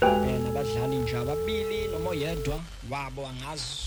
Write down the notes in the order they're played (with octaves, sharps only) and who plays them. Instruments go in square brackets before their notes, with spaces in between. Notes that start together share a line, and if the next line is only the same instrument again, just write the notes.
[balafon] G#3 F#4 G4 [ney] A4 [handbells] B4 G5 [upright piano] G#5 F7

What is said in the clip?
eh, nabadlali nje ababili noma oyedwa wabo angazi